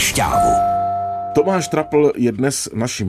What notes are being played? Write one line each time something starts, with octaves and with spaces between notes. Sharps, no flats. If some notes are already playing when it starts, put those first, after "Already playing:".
F5 E6